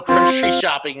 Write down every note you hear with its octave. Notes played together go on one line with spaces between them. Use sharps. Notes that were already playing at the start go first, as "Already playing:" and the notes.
C4 F4
F4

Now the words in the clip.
grocery shopping